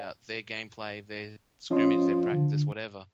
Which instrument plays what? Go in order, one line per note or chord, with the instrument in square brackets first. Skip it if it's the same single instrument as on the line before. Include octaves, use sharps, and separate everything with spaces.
[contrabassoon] F3 [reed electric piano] C#4 D#5 C6
[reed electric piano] D3